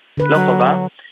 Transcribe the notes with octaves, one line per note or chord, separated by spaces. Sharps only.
D3 B4
F#3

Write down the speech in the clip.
לא חובה.